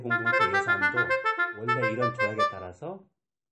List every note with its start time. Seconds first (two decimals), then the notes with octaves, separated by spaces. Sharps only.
0.10 F4
0.25 F4
0.33 C5
0.40 A4
0.54 G4
0.68 F4
0.82 D4
0.97 F4
1.10 C5
1.25 A4
1.39 F4
1.68 A4
1.82 C5
2.01 D5
2.19 C5
2.39 D5